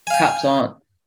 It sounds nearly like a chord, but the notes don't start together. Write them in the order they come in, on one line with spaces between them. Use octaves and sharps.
G#5 F5 G5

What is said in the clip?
cups on,